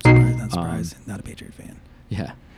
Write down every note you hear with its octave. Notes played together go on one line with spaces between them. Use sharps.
B1 B2 D#4 C7